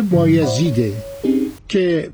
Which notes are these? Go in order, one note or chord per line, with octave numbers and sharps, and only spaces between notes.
G#2 D3 F3
C5 D5 E5 F#5 B5
C#5
C4 C#4 D#4 G4 G#4